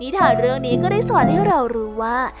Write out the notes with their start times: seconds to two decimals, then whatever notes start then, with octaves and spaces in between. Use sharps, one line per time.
0.20 C3 F3 A3 C4 E5 F#5
0.71 C3 F3 A3 C4
1.21 E3 G#3 C4 F5 G5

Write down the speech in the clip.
นิทานเรื่องนี้ก็ได้สอนให้เรารู้ว่า